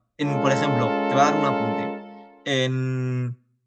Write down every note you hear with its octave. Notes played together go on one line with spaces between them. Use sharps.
G#3 C#4 F4 A4 A#4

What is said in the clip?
En, por ejemplo, te voy a dar un apunte. En,